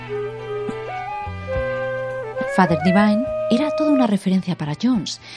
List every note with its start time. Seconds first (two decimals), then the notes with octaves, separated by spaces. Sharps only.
0.08 G#4
0.28 A4
0.48 G#4
0.68 A4
0.88 F#5
1.07 G#5
1.47 C5
2.23 A4
2.34 C5
2.47 C#5
2.67 D#5
2.79 F#5
2.86 E5
3.06 D#5